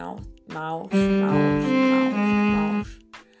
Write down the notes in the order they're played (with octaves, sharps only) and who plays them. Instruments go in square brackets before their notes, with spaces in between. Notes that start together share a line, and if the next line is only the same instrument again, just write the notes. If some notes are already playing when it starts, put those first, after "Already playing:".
[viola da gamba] G3
D3
C4
G#3